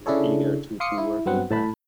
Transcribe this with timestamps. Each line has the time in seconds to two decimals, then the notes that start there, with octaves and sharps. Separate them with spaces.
0.06 C#3 D4 E4 G#4 A4 C#5
0.80 F5 C6 D6 D#6 C7 C#7
0.98 E4
1.26 G2 F#3 B3 C4 F#5
1.51 A2 A5 B5